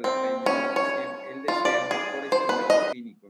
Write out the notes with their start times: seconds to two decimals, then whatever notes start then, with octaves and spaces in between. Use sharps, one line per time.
0.04 C4
0.46 C#4
0.76 C#5
1.48 F4
1.65 D5
1.91 G#4
2.32 C5
2.49 B4
2.70 D#5